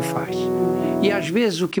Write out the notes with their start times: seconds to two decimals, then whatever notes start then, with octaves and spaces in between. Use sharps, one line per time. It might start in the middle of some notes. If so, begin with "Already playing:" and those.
Already playing: C#3 E3
0.26 E2 B2 F#3 F#4
0.78 E4